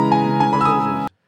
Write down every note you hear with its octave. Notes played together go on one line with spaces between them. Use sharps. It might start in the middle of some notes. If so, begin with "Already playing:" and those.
Already playing: C#3 E3 G#3 A#5 B5
G#5
G#5
B5
E6
D#6